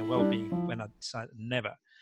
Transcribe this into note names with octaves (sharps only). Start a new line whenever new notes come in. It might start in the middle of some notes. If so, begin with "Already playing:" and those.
Already playing: E4
G3 D4
F3